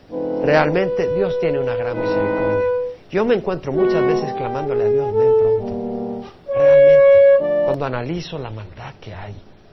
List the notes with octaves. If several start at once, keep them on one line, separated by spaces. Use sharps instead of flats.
C#3 F3 A3 C4 D#4 B4
B4
A2 E3 G#3 C4 D#4 B4
F3 G#3 B3 F#4
G4
G#4
A4
B2 G3 A#3
C#5
D3 F3 A3 D4 D5